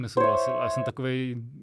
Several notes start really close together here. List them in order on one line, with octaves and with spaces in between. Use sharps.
C5 C#5 E5